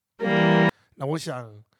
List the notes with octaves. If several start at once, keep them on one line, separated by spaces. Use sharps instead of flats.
E3 G3 A#3 A#4